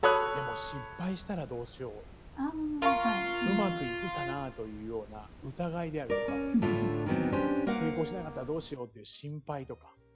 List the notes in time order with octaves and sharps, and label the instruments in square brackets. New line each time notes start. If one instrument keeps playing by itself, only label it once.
[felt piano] A4 C#5 B5 D#6 F#6
[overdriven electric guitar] F4 [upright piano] A#4 F5 C#6
[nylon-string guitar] A#4 D5
C#4
A2 D3 A3 D4 F4
D#3 E3 F#3 B3 C4
C#4 D4 G4 C5
A#3 A#4 F5 F#5